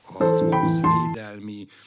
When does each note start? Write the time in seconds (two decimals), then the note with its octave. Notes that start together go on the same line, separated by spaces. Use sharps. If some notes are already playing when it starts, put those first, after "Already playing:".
0.20 E3 A4 C5
0.41 E3
0.52 G5 B5
0.63 E3
0.83 E3 A5 C6